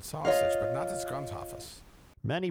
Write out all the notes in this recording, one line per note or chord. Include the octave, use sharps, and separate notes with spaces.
F4 C#5 D#5 F5